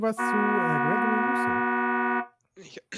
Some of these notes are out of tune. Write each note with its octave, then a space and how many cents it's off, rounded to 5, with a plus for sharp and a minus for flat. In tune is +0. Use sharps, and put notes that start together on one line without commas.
B3 -45 F#4 +0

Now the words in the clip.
was zu äh, Gregory Russo? Ich,